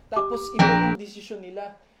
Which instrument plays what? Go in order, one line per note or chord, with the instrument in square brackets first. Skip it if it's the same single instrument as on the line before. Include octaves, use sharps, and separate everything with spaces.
[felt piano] G4 [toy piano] D6
[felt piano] A#1 [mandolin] C4 A#4 B4 [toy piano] D4 G#4